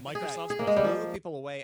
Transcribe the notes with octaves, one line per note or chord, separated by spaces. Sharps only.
G#4
G#4
A#3
G#3
G3
F3